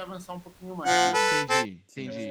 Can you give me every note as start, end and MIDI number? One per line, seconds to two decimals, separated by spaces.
0.86 1.09 53
0.86 1.09 78
1.14 1.40 69
1.14 1.40 71
1.50 1.60 60
1.50 1.60 69